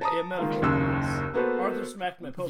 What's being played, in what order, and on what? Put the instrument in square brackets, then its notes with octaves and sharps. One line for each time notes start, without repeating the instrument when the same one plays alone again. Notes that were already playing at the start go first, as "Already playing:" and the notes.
[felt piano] A5 A#5 D#6
D#3 G#3 A#3 F4
F#1 D#2 C#3 C6 E6 F#6
A#3 B3 F#4 A4 B4 C5